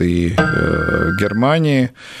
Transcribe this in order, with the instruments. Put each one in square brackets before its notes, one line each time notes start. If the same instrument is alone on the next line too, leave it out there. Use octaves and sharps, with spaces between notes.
[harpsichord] D#3 [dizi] F6 [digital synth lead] G6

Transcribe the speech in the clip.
и э, Германии.